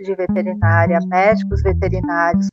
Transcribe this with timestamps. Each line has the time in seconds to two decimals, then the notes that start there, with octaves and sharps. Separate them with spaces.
0.29 G#3
0.62 G#2
0.87 F#3
1.32 G3
1.52 D1
1.70 E2
1.86 A1
2.04 D4
2.34 G3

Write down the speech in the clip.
de veterinária, médicos veterinários,